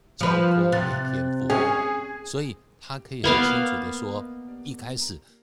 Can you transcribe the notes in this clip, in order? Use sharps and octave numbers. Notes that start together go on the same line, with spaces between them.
F3 B4
C3 F#6 A6
C#4 G#4 G#6
A#3 B3 F5